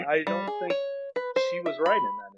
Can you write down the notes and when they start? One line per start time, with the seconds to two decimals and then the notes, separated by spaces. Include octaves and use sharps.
0.27 G3
0.47 G#4
0.70 C#5
1.16 B4
1.36 C5
1.66 E5
1.86 B5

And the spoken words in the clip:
I don't think she was right in that